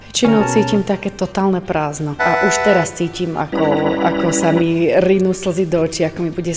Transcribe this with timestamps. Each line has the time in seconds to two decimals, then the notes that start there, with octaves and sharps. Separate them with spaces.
0.25 D3 C#4 A#4
0.40 B2 A5
2.19 B4 E5 F#5 A5
3.52 G3 C#4 E4 B4 A#5